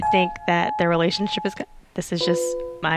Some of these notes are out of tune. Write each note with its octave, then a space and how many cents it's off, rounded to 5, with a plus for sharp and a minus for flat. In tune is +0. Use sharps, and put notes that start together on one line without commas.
F5 +0 G#5 +40
F4 +0 B4 +25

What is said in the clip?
think that their relationship is. This is just my